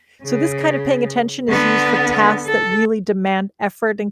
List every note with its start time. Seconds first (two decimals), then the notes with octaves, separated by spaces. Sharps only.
0.23 C#3
1.49 D3 B3
2.45 A4